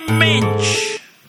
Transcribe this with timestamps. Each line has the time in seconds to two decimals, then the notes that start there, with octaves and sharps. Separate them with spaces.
0.08 A2 A4
0.24 G#4
0.41 G#2 A4
0.58 G#4
0.74 A4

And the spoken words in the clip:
Mensch.